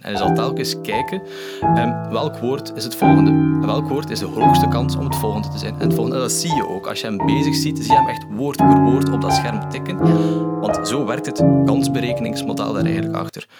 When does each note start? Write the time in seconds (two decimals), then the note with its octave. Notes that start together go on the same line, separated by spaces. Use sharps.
0.15 F#5
0.22 G2 E3 G5
0.92 A5
1.62 A2 E3 G#5
3.02 F#2 D#3 G5
4.41 F2 D3 G#5
5.11 A#5
5.80 G2 E3
6.50 A5
7.20 F#2 D#3 A#5
7.90 A5
8.59 F#2 D3 G#5
9.29 G5
9.99 G#2 E3
10.69 D#5
11.38 F#2 C#3 E3 D5
12.08 D5
12.77 A2 E3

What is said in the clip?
En hij zal telkens kijken um, welk woord is het volgende. Welk woord is de hoogste kans om het volgende te zijn. En, het volgende, en dat zie je ook. Als je hem bezig ziet, zie je hem echt woord per woord op dat scherm tikken. Ja. Want zo werkt het kansberekeningsmodel daar eigenlijk achter.